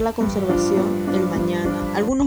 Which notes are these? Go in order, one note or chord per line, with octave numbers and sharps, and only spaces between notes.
G2
F3 D4 F4
G2
F3 D4 F4
G2
F3 D4 F4